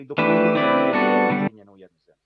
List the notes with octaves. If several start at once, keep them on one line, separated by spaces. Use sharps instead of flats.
E3 A3 D4 G4 B4
C4 E4 B4 D5
G3 B3 D4 F#4 A4
D3 G3